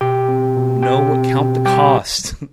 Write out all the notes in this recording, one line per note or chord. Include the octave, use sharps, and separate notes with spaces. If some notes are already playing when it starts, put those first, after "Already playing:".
B2 G4 G5
C4
B2
B2 G4 G5
C4
B2
G3 G4 G5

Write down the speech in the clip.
know what, count the cost,